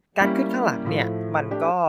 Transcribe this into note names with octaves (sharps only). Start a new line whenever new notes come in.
G3 A#3 C#4 E4 G4
A2 F3 A3
A3 D4 G4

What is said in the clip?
การขึ้นข้างหลังเนี่ยมันก็